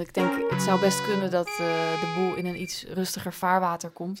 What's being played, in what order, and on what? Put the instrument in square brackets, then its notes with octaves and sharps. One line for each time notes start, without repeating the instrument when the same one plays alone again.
[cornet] C4 [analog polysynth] C#4 A#4
[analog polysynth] C#3 F#3 [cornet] B4
[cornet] G#4 [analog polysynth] D7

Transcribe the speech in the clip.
Ik denk, het zou best kunnen dat de boel in een iets rustiger vaarwater komt.